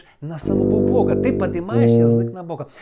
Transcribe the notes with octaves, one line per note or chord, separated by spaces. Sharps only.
G1
A#2